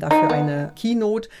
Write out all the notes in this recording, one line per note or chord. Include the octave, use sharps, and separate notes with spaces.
D#4
B3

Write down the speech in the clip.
dafür eine Keynote,